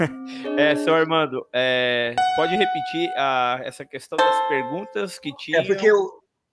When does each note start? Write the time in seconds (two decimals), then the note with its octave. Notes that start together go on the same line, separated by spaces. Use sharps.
0.07 C4
0.44 D4 G#4 C#5 D#5
2.18 F#5
4.18 A4 C5